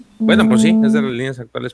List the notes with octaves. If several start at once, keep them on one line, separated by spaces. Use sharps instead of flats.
A3